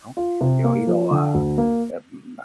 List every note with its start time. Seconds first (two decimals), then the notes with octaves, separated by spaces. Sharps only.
0.17 F4
0.41 C3
0.64 A#3
0.87 F3
1.11 D3
1.34 D2
1.58 A#3